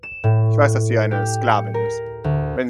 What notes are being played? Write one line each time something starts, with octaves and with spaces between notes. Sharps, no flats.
E7
A2
G4
C#7
A#4
D2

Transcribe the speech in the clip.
Ich weiß, dass sie eine Sklavin ist. Wenn